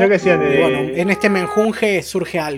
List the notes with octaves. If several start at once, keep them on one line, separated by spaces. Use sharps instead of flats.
E2 C3 D#3 G4
G#4